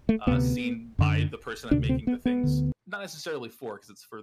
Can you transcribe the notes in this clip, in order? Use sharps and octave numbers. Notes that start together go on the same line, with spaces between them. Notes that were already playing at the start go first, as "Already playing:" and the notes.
A3
D2 C3 B3
F#2 D3
D2 C3 D4
C4
B3
B3
D2 D3